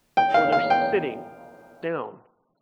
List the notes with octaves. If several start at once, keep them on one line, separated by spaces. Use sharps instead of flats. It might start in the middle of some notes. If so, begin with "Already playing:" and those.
G5
F5
F5
G5